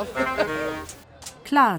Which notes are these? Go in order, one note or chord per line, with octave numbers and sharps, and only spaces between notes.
C3
C4
G#3
D#3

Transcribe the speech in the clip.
auf. Klar,